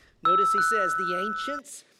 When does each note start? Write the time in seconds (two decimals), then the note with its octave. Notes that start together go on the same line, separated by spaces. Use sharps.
0.25 E6
0.58 F#6